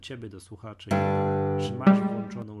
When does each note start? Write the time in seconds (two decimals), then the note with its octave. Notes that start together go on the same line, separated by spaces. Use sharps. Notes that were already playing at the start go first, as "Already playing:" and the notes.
0.91 G2 D3
1.87 G3 G#3